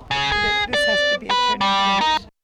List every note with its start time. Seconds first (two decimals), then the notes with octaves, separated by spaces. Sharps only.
0.11 C#3
0.32 G#4
0.74 D5
1.31 B4
1.61 G3
2.01 D#4